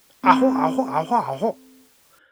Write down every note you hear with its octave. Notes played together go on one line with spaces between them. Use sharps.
C4 A4 B4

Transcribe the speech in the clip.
アホ、アホ、アホ、アホ。